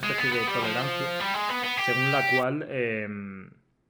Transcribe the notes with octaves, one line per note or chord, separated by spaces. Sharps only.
G#3
B3
B3
G3
F3
G3
G#3
B3
B3
G4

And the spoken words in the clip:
especie de tolerancia según la cual em,